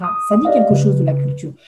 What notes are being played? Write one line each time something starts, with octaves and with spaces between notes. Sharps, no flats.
D#6
G4 D5 D#5 F5
C#3 B4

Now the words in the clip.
Ça dit quelque chose de la culture.